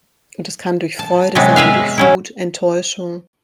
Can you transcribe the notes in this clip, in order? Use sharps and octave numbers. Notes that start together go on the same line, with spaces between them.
A5
C3 F#3 G#3 B3
G#3 B4 E5 F5
F#3 C#4 E4